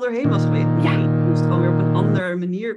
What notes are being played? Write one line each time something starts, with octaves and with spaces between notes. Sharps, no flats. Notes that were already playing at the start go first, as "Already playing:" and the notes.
A#2 D#3